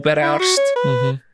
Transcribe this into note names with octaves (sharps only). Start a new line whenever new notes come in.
E4
F#4
C#5
B4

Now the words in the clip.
perearst, Mhm.